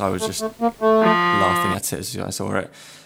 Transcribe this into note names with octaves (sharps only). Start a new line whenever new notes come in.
A3
A3
A#3
A3
F3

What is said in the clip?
I was just laughing at it as I saw it.